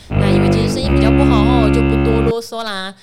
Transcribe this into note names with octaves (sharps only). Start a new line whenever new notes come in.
G1
C#2